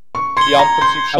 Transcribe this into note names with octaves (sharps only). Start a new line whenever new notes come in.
C#6
C6 G#6 C#7 G7
A#5
C6 G6